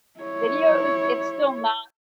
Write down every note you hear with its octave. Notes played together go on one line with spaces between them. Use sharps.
E4 C#5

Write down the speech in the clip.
videos, it's still not